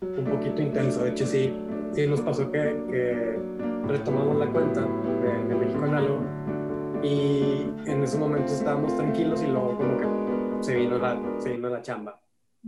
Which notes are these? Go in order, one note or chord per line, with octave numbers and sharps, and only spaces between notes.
F#3
A3 D4
F#3
A3
D4
F#3
A3 D4
F#3
A3 D4
F#3
A#3 D4
F#3
A#3 D4
F#3
A#3 D4
F#3
A#3 D4
A2
F#3 B3 E4 G4
A2
F#3 B3 E4 G4
A2
F#3 B3 E4 G4
A2
F#3 B3 E4 G4
D3
F#3 A3 D4 F#4
D3
F#3 A3 D4 F#4
D3
F#3 A3 D4 F#4
D3
F#3 A3 D4 F#4
A3
C4 F4
A3
C4 F4
A3
C4 F4
A3
C4 F4
G#3
B3 D4 F#4 A#4
G#3
B3 D4 F#4 A#4
G#3
B3 D4 F#4 A#4
G#3
B3 D4 F#4 A#4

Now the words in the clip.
un poquito intenso. De hecho, sí, sí nos pasó que, que retomamos la cuenta de, de México Análogo y en esos momentos estábamos tranquilos y luego como que se vino la, se vino la chamba.